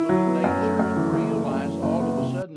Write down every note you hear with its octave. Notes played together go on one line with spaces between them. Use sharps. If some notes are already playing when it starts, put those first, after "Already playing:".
Already playing: E4
F#3
B3
F#2
A3
F#2
E3
F#1
A3
F#2
E3
F#1
B3
C3